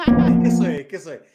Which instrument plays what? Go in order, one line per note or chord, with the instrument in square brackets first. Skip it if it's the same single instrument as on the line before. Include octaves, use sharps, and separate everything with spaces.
[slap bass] A#3
B3
F3